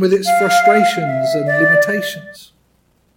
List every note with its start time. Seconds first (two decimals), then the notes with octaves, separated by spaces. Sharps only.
0.26 F5
1.07 E5
1.47 D5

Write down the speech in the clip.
with its frustrations and limitations.